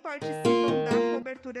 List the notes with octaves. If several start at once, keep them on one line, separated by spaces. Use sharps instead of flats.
D#3
A#3 F4
D#3
A#3 F4